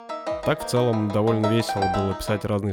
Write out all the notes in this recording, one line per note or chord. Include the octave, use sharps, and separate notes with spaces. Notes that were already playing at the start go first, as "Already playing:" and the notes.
Already playing: A#3
D#4 E5
E3 D#5
E3 D#5
A#3
D#4
E3
E3
G#3
D#4 E5
E3
G5
E3
G5
G#3 E5
D#4
E3